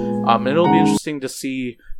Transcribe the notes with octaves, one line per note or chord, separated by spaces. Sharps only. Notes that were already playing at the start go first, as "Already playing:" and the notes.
Already playing: A#2 G#3 B3 G#5
F#2 D#3 G#3 C#4 F#5 A#5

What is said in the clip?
Um, and it'll be interesting to see